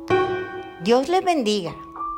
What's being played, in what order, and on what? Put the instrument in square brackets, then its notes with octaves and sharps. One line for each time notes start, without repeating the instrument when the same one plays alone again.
[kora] F#4 G5